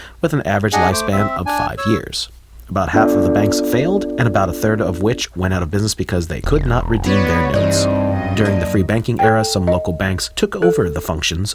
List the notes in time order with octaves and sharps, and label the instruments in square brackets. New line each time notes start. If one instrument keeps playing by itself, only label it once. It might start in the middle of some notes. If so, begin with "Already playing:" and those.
[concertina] D4 G#4 D#5 F#5 G#5
A3 C5 D6
C4 E5
D4 G#5
C#5 E6
[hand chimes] B3 D4 F4 A4 D5
[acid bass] E1
[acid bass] B3 [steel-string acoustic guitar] E4 [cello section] B4 C#5 D5
[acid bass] G2 [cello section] E3 G3 C4 [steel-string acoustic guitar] D4 D#4
[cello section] F#2 F#3 D#5
[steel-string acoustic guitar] D3 A#3
[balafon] A4 G5
D#5
A4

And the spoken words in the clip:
with an average lifespan of five years. About half of the banks failed, and about a third of which went out of business because they could not redeem their notes. During the free banking era, some local banks took over the functions